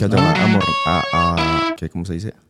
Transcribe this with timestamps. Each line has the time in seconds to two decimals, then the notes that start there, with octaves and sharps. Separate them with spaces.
0.18 A4
0.35 F#3
0.61 C#5
1.39 E4